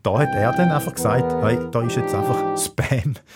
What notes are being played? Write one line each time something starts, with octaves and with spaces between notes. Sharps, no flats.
C2 G2 E3 G5
E2 B3 A#4
G#2 E3 F3 D4 D#4 G4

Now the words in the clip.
Da hat er dann einfach gesagt, hey, da ist jetzt einfach Spam